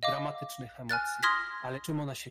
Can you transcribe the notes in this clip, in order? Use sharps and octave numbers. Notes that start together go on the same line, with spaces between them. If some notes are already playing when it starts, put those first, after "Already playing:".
D#5 F5 D6
G#5 F6 F#6 A6
C6 D#6 F6 G#6 A#6 B6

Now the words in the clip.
dramatycznych emocji. Ale czym ona się